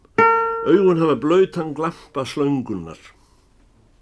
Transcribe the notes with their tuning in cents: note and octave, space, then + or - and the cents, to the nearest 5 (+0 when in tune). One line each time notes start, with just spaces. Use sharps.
A#4 -35